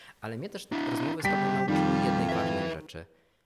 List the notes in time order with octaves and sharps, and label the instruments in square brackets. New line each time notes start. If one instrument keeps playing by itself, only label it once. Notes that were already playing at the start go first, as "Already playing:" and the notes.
[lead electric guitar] D4 E4
[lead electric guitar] G3 B3 [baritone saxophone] G4 [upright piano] B6
[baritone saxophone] F2 [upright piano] D#3 [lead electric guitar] G3
[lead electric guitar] B4 E5